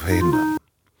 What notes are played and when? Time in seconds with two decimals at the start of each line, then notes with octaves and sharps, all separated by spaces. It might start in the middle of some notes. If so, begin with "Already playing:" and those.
0.10 D#4
0.21 F4
0.32 D#4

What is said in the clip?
verhindern.